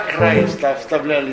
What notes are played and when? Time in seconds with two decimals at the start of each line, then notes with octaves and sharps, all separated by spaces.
0.15 D5
0.19 A2 A4 C5
0.35 E3 G3 A4 C5